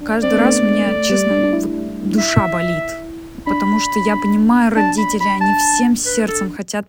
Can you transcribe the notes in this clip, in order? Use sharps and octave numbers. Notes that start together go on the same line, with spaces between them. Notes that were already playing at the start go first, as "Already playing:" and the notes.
Already playing: D4
C4 D5
B3
A3
B3
A3
G3
D4
D4
E4
E5
D4 B5
D4 A5
B5
B5
A5
B4
A4